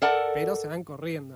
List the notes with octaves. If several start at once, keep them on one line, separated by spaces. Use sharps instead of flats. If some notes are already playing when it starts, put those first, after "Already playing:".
A4 A#4 D5 F#5 A5